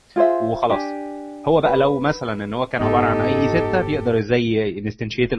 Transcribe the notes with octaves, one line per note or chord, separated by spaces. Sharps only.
F4 G#4 C5 E5
D4 G4 G#5
B4
F#1 G#2 B3 D#4 G4 A4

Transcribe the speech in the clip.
وخلاص. هو بقى لو مثلا إن هو كان عبارة عن IE 6 بيقدر إزاي instantiate ال